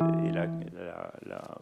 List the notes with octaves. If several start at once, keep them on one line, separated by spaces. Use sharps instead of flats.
E3